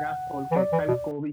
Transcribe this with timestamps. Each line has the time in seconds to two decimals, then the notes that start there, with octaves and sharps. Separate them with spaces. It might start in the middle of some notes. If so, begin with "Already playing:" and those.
Already playing: F#5
0.51 E3
0.56 F#3 D5
0.72 E3
0.88 B2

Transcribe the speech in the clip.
casa porque está el COVID,